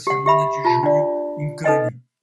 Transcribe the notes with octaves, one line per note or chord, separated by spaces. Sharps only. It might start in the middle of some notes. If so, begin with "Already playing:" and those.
G4 F#5
G4 E5 B5
F4 A5
D4 D5
D#4 A4 B4 D#5 G5